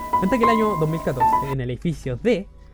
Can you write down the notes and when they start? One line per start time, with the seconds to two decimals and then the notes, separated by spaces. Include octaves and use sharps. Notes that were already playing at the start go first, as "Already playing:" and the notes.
Already playing: B5
0.13 B5
0.43 C6
1.20 A5
1.33 B5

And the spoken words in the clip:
Cuenta que el año 2014, en el edificio D,